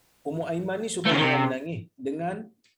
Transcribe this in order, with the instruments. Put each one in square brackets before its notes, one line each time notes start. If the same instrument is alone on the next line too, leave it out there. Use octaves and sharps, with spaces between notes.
[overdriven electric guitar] A3
C#3
D#3
C3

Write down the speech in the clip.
Ummu Aiman ni supaya jangan menangis dengan